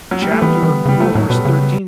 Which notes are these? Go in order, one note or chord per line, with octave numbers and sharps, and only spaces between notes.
F#3
G3
A3
E3 G3 B3
E3
D3
C#3 G3
F#3 A3
A2 F#3 A3
B2 G3 B3
C#3